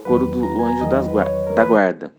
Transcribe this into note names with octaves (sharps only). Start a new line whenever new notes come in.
E2 D#3 F#3 B4
A#5
G#5
A#5
E2 D#3 F#3 D#5
B4
C#5
A#4
E3 A#3 B4